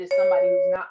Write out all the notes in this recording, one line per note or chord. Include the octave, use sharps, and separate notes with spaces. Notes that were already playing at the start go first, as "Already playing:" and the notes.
C#5